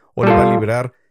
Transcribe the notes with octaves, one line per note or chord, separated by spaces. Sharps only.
G3 F4 A4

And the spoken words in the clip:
o le va a liberar